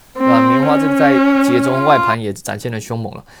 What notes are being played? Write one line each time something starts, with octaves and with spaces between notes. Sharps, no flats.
C4
C#4
F4